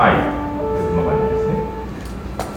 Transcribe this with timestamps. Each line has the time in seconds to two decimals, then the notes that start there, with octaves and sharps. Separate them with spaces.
0.10 D4
0.60 A4
1.10 A4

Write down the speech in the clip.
はいままでですね。